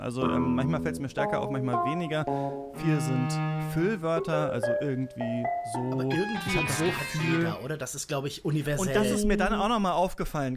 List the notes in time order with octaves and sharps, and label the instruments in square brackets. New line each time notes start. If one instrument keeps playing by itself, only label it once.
[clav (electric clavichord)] E2
G#3
F4
C#3
[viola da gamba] D#3
[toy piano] G4
C5
D5
E5
F5
E4
[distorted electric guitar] G#5
G4
B3
G#2
A#3
C5
F3
[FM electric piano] G#3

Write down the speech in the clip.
Also ähm, manchmal fällt es mir stärker auf, manchmal weniger. Vier sind Füllwörter, also irgendwie so. Aber irgendwie und so Gefühl, hat jeder, oder? Das ist, glaube ich, universell. Und das ist mir dann auch noch mal aufgefallen.